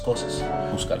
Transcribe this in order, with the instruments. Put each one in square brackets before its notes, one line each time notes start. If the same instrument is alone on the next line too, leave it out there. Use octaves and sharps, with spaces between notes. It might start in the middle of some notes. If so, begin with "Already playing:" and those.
Already playing: [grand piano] D5
C#3 F#3 A3 D4
F#5
D2 C#3 F#3 C#4 E5